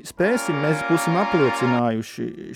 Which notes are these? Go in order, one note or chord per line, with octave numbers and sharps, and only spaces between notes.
G3 A#3 C#4 F4 A#4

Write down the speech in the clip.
spēsim, mēs būsim apliecinājuši